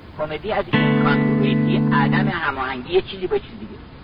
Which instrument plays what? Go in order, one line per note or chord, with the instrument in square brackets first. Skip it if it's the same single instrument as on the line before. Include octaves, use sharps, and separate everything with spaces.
[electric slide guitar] D3 A3 B3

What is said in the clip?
کمدی از اینکانگرویتی عدم هماهنگی یه چیزی با چیز دیگه.